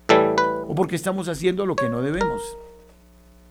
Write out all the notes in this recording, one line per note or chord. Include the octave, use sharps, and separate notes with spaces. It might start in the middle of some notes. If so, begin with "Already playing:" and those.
A2 E3 G3 A4
B4
C#5
A#4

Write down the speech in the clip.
o porque estamos haciendo lo que no debemos.